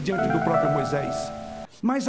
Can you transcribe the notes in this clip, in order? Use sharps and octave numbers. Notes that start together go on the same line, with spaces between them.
F5
C3 E3 A3 E5 F#5
F5 G5
E5 F#5
D5 E5
E5 F#5